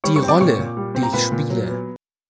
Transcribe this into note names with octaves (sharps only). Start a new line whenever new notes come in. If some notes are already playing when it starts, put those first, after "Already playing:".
G3 C#5 C#6
C#5 C#6
C4
D5 D6
A#2 C#5 C#6
A#2
G3
C4
A#5
A#2 B4 B5
A#2
F#3
B3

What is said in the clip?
die Rolle, die ich spiele.